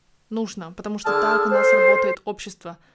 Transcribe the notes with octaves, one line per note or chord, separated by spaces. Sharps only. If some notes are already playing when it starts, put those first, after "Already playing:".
D3 G#4 A5 E6 F6
C4 A4 C5